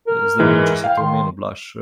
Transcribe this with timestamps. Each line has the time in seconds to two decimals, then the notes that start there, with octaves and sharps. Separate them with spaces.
0.07 A#4
0.39 G#2 E3 G#3
0.84 F5 G5
0.97 D#3 C6